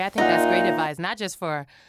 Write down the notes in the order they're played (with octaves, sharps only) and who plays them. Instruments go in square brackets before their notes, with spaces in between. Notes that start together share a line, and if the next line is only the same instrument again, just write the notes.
[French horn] A#2 [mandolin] D#4 [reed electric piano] F4 E5 F#5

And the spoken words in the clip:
I think that's great advice, not just for